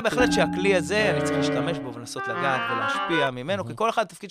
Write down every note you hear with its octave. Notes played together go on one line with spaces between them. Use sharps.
F2 D4
D3 C#4 D#4
G4
F3
A#3
C4
C#4
G3
B4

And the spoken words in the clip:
בהחלט שהכלי הזה, אני צריך להשתמש בו ולנסות לגעת ולהשפיע ממנו, כי כל אחד התפקיד